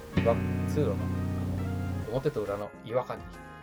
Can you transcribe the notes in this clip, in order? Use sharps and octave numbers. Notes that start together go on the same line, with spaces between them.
F#2 B2 D3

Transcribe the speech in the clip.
岩、通路の、あの、表と裏の違和感に